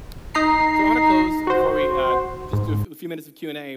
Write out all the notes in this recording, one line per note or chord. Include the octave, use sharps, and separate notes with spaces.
D#4 A#5 C7
F#4 C5
G#2